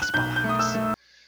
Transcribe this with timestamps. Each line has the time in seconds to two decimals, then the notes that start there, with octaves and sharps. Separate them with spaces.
0.02 F#6
0.14 B1 G6
0.36 G6
0.44 A3
0.49 D#6
0.59 E6
0.74 A3